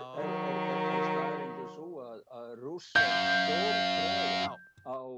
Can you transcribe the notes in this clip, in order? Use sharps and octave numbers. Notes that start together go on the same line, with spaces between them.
D#3 F#3
F#2 F5 G6